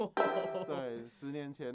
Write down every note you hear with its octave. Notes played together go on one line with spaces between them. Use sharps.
G4 E5